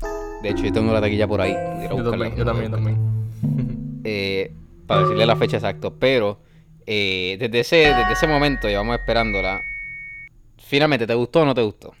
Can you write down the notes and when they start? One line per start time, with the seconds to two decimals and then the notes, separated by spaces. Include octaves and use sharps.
0.02 E4 G#4 A5
0.49 F#2 C#4 E4 F4
1.43 E3 C5 F5
2.30 B1
2.62 A2
3.43 D3 A3 B3
4.92 D#3 F#4 C#5 D6
7.84 F1 C#5 F#5 A#6
9.19 C#7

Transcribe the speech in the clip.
De hecho, yo tengo la taquilla por ahí. Pudiera Yo buscarla, también, yo no también, también. Eh, para decirle la fecha exacta. Pero eh, desde, ese, desde ese momento llevamos esperándola. Finalmente, ¿te gustó o no te gustó?